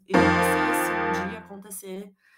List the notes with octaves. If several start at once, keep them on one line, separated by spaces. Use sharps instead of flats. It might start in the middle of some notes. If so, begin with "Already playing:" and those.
F2 D#3 F3